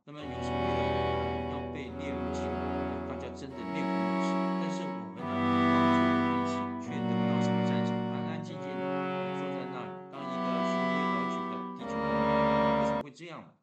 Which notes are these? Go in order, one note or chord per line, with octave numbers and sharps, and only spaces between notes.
E2 B2 G3 C#4 F#4
E2 C#3 F#3 C#4
F#3 C#4 E4 A#4 C#5
G2 E3 B3 E4 G4
A#2 F#3 A#3 D4 F#4
C#3 F#3 C#4
F#3 B3 E4 G4
D2 C#3 G3 A#3